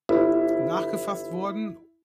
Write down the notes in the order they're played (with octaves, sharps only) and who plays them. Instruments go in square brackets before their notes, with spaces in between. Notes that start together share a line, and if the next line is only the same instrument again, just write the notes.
[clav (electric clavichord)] G1 [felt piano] E4